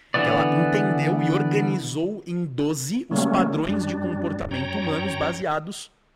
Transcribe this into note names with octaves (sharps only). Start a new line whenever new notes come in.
D3 E3 B3 D5
C#3 F#3 G3 A3 A#3 C#4
F#2 G3 D4
F#2 C#5 G5 A#5